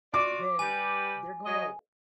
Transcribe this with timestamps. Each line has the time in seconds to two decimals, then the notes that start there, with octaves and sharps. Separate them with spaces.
0.14 F4 F#4 D5 D6
0.59 G3 G4 B4 G#5
1.46 F#3 D#5